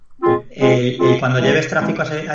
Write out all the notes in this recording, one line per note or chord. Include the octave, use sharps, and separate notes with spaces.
G#3 C4 F4
G#3 C4 F4
G#3 C4 F4
E3 G#3 C4
E3 G#3 C4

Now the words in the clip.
El, el cuando lleves tráfico a ese, a